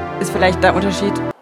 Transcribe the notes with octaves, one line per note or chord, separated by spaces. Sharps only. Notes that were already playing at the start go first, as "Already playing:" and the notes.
Already playing: F2 D3 F4 G4
E2 B2 E4
D4